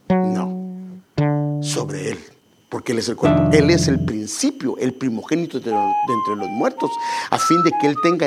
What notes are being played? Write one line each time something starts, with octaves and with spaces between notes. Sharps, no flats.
F#3
D3
C2 F2 D#3 D4 E5
G#5
C6
G5
A#5
E6
G#5
D#6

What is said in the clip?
No, sobre Él, porque Él es el cuerpo. Él es el principio, el primogénito de, entre los muertos, a fin de que Él tenga